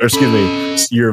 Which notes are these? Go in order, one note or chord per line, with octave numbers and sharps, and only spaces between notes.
C#4 A4 D#5 B5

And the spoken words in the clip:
or excuse me, your